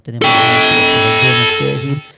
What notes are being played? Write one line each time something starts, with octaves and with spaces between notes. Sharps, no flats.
A4 G5